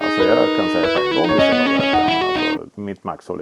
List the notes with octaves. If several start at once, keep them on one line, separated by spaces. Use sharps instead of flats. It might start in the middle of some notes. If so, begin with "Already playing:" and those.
Already playing: D#4 G#4
B4
A#4
E4 B4
F#4
E4
D#4 C#5
C#4 D#5
B3
C#4
C#4
D#4 F#5
E4
F#4
D#4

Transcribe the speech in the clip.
Alltså jag kan säga på en gång vissa dagar att ja, men alltså, mitt maxhåll